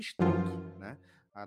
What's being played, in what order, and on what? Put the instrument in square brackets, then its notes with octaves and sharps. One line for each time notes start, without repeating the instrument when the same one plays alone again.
[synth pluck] F#2 E3 F3 F4